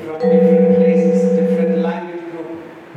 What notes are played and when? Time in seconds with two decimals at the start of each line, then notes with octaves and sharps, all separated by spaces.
0.20 F#3 G3 A#4 B4